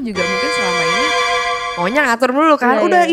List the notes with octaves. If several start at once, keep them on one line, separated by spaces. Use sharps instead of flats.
B4 F5 C6 D6 G#6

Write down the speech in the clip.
juga mungkin selama ini maunya ngatur dulu kan Iya, udah iya.